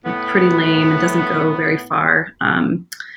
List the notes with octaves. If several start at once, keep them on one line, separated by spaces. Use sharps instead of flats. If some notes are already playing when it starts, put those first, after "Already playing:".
A2 B3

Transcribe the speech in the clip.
pretty lame and doesn't go very far. Um,